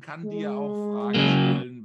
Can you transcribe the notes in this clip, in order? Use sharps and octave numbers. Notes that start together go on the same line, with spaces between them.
G#3
C#3 F#3 A#3